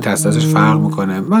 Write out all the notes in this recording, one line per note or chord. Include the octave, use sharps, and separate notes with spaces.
D#3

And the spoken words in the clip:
تسهیلاتش فرق می‌کنه. من